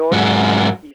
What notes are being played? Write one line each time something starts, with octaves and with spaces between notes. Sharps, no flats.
G#2 F#3